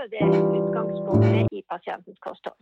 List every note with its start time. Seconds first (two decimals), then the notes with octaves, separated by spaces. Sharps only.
0.20 E3 G3 D4 F4
1.10 A2 G3 D4 F4